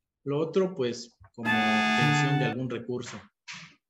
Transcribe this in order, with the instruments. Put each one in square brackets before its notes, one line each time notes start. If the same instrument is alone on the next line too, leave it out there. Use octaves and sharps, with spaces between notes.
[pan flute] A3 [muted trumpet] G#4 [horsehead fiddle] F#5 A5
[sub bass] D3 [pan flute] D4